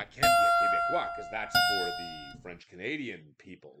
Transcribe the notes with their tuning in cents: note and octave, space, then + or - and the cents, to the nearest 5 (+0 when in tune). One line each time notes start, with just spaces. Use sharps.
F5 -25
F5 +40